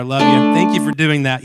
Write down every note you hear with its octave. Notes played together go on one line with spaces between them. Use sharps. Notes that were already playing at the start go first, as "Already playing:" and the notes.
A3 D4